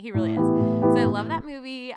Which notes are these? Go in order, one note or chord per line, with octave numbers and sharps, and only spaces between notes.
A2
E3 B3 E4 G4
A2
E3 B3 E4 G4
A2